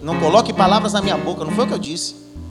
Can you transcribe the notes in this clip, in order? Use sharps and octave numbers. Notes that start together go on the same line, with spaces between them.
C#3 F3
F3 G#3
D#3 F#3
F3 G#3